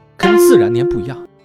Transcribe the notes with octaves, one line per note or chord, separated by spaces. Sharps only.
F4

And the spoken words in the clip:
跟自然年不一样，